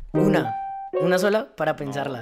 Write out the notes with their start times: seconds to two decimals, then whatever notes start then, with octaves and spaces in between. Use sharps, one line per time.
0.14 D#3 D#4 G4 A#4 C5
0.45 G5
0.93 F#4 C5 C#5